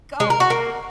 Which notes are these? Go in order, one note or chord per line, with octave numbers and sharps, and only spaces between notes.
G#3
A#4
F#4
A#3